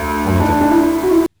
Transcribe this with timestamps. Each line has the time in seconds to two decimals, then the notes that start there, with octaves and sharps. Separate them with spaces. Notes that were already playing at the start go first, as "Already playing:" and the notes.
Already playing: D2
0.40 D4
0.61 D4
0.71 E4
1.03 F#4
1.11 E4